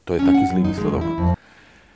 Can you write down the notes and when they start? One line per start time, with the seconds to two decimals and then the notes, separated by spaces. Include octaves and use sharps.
0.19 C#4
0.34 F#5
0.49 F#2
0.64 D#4
0.78 G#3
0.89 E2
1.01 E4
1.18 F2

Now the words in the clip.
To je taký zlý výsledok?